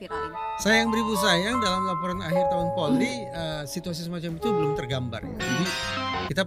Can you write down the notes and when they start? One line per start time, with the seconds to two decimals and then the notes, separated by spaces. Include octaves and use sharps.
0.10 A4 B5 E6 F#6
0.34 E5 A5 D#6
0.70 D5 G#5 A#5
0.85 A5 A#5 C6
1.13 D5 B5 C#6 D6
1.52 C6 E6
2.32 C#5 G#5
4.42 G#4
5.23 A1
5.40 F3 F#4 F#6
5.65 C5 E5 A#5 D#6 F6
5.97 C4 C6
6.14 C#2 F#2 F#5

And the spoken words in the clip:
viral ini? Sayang beribu sayang dalam laporan akhir tahun Polri eh, situasi semacam itu belum tergambar ya. Jadi kita